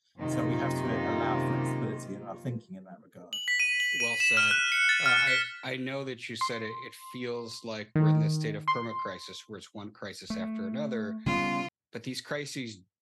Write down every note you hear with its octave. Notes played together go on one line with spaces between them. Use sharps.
F#2 C3 D#3 A#3 D#4 F4
F#7
B6
D#7
F#7
D#7
E7
F6
F#6
C#7
A6
F6
B6
C6
D#3
C6
A3
C#3 G3 B3 F4